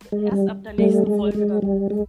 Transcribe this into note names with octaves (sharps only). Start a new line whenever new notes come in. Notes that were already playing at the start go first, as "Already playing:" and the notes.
G#3
G3
G3 A3
G#3
G#3
G3
G#3